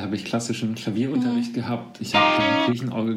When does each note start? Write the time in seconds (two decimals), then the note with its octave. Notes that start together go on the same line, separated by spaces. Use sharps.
2.14 D#4 F4 G4 F5 A#5 D6
2.40 C#4